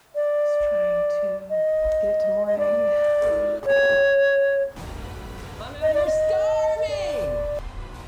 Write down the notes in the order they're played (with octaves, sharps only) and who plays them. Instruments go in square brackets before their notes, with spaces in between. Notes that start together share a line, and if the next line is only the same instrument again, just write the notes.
[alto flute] D5
D#5
D#5
D5
C#5
D#5
D5
D#5
D#5
D5